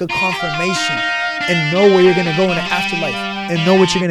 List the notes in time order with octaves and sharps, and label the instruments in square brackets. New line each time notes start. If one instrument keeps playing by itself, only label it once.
[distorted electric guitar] F4 [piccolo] A#5
[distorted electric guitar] G4
[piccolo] F5
[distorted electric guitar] F4
[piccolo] F5
[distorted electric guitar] D#4
D#4
D4
D4
[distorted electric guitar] C4 [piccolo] G5
[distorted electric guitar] A#3 [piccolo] G5
[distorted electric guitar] G3 [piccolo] G5
[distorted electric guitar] G3 [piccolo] F5
[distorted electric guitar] F3
[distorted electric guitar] G3 [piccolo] G5
[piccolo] G5
F5
G5
[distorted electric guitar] G3 [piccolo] F5
[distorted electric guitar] F3 [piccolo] A5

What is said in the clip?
a confirmation and know where you're going to go in the afterlife and know what you're going